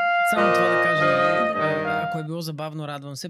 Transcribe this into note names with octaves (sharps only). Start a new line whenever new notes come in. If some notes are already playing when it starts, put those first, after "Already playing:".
Already playing: F5
A#2 F3 D#5
G2 F3
G2 D#3 D#5
F5